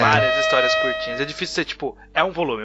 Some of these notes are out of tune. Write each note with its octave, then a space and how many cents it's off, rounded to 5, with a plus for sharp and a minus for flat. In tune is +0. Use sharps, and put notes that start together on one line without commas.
D#5 +35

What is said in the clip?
várias histórias curtinhas. É difícil ser, tipo, é um volume.